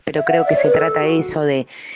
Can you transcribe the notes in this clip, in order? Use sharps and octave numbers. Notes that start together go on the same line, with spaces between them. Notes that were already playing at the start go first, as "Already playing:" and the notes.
E5
F#5
E5
D5
C#5
B4
A4
F#4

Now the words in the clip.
pero creo que se trata eso de